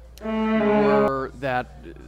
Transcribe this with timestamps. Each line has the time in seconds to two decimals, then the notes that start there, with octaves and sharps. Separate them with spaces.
0.23 A3
0.60 G#3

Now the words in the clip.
were that